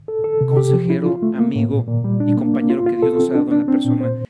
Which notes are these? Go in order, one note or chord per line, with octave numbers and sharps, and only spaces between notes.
A4
A4
C3
G4
F3
E4
F4
A3
A#3
A2
A#2
A#2
G3
D4
A#3
A#3
F4
F4
A4
C4
D4
D4
C4
A#2
C5